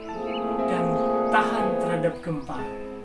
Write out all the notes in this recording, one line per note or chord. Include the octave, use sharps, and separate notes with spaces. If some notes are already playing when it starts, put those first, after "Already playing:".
F3 A3 A#3 C4 G#4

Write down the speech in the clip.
dan tahan terhadap gempa